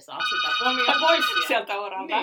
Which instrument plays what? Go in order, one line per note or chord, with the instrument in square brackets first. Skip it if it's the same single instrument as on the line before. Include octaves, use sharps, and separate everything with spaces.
[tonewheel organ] D#6 F#6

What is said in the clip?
saa sitä ponia pois sieltä. sieltä uralta.